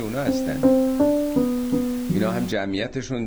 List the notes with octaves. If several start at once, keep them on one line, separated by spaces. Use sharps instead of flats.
C4
C4
D4
B3
B3
F#3